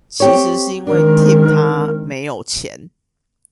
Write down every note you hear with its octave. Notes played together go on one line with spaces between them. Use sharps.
C4 G4 C#5
D#3 G#3 C4 D4 A#4